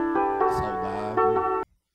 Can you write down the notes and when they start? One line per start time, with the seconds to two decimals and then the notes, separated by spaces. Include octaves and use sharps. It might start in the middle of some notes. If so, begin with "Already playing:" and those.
Already playing: D4 E4 A4
0.15 G4 B4
0.40 F#4 A4
1.17 F#4 A4
1.36 F#4 A4